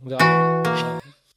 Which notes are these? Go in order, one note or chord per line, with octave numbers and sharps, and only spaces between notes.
E3 F#4
A#3